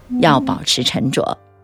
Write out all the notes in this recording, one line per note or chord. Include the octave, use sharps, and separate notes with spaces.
B3
A3
D4
C4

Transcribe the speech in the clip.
要保持沉着。